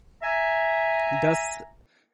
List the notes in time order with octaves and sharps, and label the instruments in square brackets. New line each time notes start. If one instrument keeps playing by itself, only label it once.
[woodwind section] E5 G#5 A#5